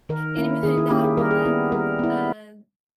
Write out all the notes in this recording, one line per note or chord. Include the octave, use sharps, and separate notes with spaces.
D#3 A#4
A#3 C#4 E4
D#3 G#4
E4
A#3 C#4 E4 G4
G#4
G3 A#4
G#4
B3 E4
G3 A#4
B3 E4